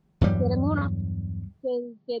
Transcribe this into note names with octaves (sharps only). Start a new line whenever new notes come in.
E2 G2 F#3 G3